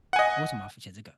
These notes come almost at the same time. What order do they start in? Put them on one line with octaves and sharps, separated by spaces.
F#5 G#5 D#5